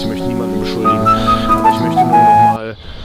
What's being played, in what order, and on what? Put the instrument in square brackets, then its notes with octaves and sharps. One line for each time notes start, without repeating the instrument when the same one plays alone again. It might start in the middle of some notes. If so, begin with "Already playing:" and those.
Already playing: [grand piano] F#3 C#4
F#3
A3
[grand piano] A2 [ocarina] D#6
[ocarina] E6
[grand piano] B3
[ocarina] D#6
[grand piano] E4 [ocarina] D#6
[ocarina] A5
[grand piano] E3
[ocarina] F#5
[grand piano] A2 [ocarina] G#5